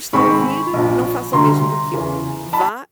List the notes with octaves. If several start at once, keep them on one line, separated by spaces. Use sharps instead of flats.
G#2 D#3 G#3 C4 B5 C#6
A#1 A#2 F3
D2 D3 G3 A#5 C6
E2 C#3 E3
A5 B5